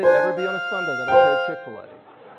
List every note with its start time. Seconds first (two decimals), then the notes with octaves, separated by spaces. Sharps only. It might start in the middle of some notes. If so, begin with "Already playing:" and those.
0.03 D4 C5 G#5
0.37 F5
1.08 C5 G5